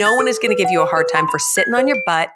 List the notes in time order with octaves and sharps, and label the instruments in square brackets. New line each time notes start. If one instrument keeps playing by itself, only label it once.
[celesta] A6
A4
B4
F#5
C5
B4
C6
B5
G#6
C5
D7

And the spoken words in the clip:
no one is going to give you a hard time for sitting on your butt